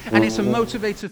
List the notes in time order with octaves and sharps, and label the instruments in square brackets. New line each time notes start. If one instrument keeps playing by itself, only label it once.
[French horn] A2
B2